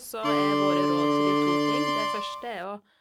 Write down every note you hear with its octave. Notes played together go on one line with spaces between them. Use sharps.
D3 D5 C6